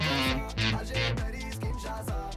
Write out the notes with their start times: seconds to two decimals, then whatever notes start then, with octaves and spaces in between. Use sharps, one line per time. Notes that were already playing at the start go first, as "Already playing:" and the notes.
0.01 D#3
0.10 C#3
0.19 C3
0.58 A2
0.95 A#2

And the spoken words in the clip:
que ça. Alger, Belize, Kinshasa.